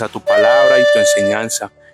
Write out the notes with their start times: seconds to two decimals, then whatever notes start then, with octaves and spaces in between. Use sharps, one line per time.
0.27 D5
0.34 D#5
0.41 D5